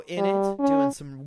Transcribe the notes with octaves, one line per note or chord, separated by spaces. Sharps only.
G3
C#4